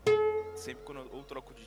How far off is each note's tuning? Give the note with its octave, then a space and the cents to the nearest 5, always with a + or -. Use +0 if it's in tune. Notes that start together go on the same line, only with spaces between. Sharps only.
A4 -40